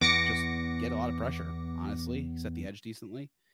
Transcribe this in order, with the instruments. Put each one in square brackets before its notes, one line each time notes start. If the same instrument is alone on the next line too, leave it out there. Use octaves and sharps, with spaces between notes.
[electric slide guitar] E2 B3 [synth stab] D6 A#6 C#7